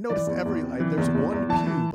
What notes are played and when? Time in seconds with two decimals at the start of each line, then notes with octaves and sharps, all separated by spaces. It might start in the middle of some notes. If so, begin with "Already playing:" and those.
0.10 E3 D5
0.27 E2
0.45 E2
0.63 C3
0.80 E3
0.97 E2
1.15 E2
1.32 E2
1.49 E3 A5
1.67 E3